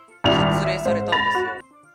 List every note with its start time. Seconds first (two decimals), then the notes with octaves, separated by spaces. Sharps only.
0.24 G#1 G2 A#2 G3 E4 F7
0.65 E5
0.85 G#2 C5
1.12 B5 A6 A#6 F7
1.35 F#4